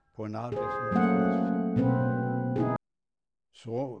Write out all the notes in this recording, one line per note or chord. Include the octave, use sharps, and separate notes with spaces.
G#4 C5
F#3 A3 A#3 C#4 F#5
B2 B3 C4 B4
D#4 E4 G#4